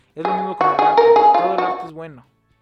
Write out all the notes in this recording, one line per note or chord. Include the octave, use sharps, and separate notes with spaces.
G#4
F#4
G#4
A#4
G#4
F4
F#4